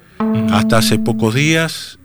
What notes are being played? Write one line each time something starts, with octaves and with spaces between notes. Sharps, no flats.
A3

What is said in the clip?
hasta hace pocos días.